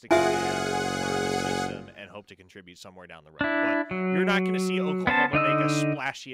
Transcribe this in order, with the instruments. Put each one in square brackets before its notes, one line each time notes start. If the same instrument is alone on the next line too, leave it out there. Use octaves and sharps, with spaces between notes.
[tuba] F#1 [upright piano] F4 [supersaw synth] G#4 F#5 [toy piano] E5 G#5
[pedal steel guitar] D4 E4
F#3
B3 C#4 C5 A5
D3 D#4 D#5 E6